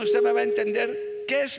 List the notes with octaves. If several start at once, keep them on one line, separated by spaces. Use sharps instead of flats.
G#4